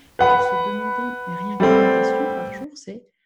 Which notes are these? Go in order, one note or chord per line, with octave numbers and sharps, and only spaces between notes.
B4 F#5 B5
G3 A3 C4